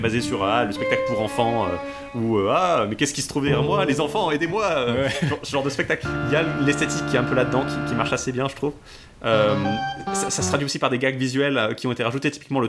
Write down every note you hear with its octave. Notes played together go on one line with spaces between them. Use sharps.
D4
C5
C#4
D2
D2 F4
C#3
C#3
G5
G3
F#2